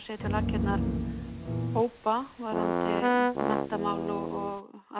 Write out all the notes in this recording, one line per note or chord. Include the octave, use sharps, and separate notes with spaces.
F1 B1 F#2 A2 E3 A#3
E2 A#2 E3
F2
B3
C#2
E2